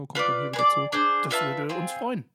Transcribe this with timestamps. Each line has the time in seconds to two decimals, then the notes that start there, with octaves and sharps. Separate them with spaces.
0.15 F4 B4 D5
0.53 G#4 B4
0.59 D5
0.92 D4 G#4 C5
1.31 F4 B4 E5 A5
1.69 C4 F4 G#4